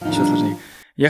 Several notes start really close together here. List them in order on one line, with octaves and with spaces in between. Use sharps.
F3 D#4 D#3 D4 G3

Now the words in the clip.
еще сложнее. Я